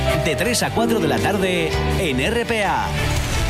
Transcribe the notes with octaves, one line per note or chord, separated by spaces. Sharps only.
D#5 E5
A#3 E4 G4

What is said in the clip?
De 3 a 4 de la tarde en RPA.